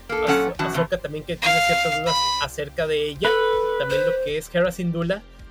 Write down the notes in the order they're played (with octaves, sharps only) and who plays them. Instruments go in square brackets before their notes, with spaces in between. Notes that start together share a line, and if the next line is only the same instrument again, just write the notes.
[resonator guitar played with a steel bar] A#3 A4
A#2 F#3 C#4 A4 F#5
F#2 E3 F#4 A5
A2 C3 E3
[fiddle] F5
B5
[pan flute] A4 [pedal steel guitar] B4
[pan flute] C5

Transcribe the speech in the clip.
Ahsoka también que tiene ciertas dudas acerca de ella, también lo que es Hera Syndulla,